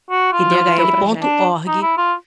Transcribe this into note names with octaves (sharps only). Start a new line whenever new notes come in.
F#4
F4
E4
D4
D#4
E4
F4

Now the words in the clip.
Idhl.org.br,